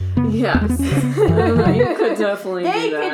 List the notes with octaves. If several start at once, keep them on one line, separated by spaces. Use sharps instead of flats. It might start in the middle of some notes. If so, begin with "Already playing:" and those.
Already playing: F#2
C#3 B3
E2 B3
G#3
B3
C#4
C#3
C#4
B3
F#2 E3
E3
C#3 F#3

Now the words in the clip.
Yes, Uh, you could definitely They do that.